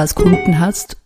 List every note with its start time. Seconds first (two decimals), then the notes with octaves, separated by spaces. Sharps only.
0.19 G#4
0.26 G4
0.33 F#5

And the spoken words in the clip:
als Kunden hast.